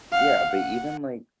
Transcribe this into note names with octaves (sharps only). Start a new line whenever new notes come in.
F5 F#5
F#5